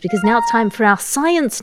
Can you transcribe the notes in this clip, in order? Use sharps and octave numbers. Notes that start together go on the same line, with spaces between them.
F5
F6
A#5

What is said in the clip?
because now it's time for our science